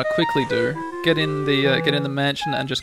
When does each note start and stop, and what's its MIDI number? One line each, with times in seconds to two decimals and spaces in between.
0.04 0.20 75
0.22 0.45 82
0.50 0.68 71
0.76 0.91 64
0.92 1.18 65
1.20 1.61 67
1.64 2.14 52
2.42 2.60 80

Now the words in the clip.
to quickly do: get in the uh, get in the mansion and just